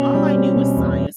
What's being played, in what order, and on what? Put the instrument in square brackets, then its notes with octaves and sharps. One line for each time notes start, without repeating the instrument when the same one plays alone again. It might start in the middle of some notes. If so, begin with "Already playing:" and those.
Already playing: [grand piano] B2 [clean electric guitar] C#4
[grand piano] G3
C4
B2
E2